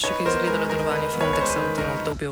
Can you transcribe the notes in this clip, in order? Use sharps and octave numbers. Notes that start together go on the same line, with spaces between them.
D#4 B4 C#5
B3 A#4 C5
G#3 A#4
D#3 A#4
D#4 B4
B3
B4 C#5
G#3 C#5
C5
B4
D#3
D#4 A#4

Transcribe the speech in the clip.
še kaj izgledalo delovanje Frontexa v tem obdobju?